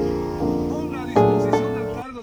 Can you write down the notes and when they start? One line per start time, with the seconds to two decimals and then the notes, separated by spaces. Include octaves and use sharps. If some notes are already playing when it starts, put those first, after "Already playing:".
Already playing: F2 D3 F3 A#3 G#4
0.40 F2 D3 F3 A#3
1.16 A#2 F#3 A3 D4 G#4
1.53 A4